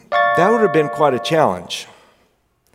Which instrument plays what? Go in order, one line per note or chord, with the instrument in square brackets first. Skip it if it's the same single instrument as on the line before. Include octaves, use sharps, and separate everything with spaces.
[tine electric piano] D5 F5 C#6 A6